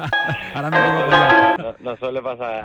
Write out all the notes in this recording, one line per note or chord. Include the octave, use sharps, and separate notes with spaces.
G#5
D3 F#3 A#3 C5
F3 B3 G#5 C6
C#4 E4 F4 A4